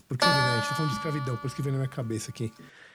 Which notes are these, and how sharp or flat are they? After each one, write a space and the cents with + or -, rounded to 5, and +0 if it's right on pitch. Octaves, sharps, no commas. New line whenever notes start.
D4 -30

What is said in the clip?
Porque você vê, né? A gente tá falando de escravidão, por isso que vem na minha cabeça aqui.